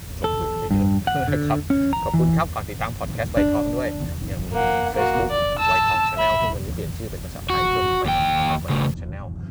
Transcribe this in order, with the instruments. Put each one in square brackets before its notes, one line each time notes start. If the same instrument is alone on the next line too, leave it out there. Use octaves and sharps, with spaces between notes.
[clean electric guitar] A4
G2
F#5
D3
C#4
A#5
E3
[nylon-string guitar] D4
[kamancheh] A#3 F#5
A#3 F#4
D5
A5 E6
E5 B5
[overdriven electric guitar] F#4
D#2 G5
C#3 A3